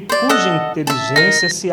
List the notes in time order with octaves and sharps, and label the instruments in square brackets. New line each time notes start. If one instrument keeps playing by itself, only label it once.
[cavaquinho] C5 D5
A4 D#5 F#5
E5 A5
[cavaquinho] D#4 A#4 [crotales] A#6